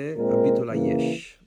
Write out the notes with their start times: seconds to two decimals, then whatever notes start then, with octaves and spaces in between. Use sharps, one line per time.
0.16 A#2 G#3 C4 A#4
0.69 C#3 E3 A#3